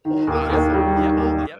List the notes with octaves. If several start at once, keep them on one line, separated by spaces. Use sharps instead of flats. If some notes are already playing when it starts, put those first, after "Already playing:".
D#3
D#2
D#2
G3
D#3
D#2